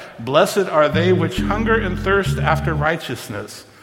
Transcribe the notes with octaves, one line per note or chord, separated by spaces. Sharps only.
A2 F#3
F1 G#3 D4
D2 C#3